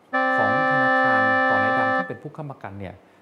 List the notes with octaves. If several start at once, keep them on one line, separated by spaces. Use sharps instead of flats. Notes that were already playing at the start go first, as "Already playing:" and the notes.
C4 D5